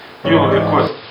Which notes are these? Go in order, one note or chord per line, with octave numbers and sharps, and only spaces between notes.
G#2 E3 G#3 C#5
D5